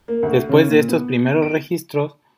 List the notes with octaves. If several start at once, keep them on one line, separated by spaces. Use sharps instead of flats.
A#3
D2
C#3
A#2
B3
D7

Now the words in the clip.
Después de estos primeros registros,